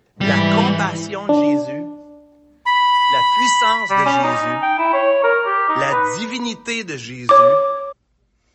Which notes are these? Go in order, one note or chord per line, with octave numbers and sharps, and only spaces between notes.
G#2 E3 G3
D4
B5
G3
C#4
D#4
G5
E4
C#5
A#4
G4
D#4
B4
C#5 D6